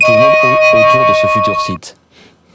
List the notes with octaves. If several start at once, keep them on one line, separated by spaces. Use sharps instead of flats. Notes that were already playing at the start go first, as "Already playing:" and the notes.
D#5 C#6 D#7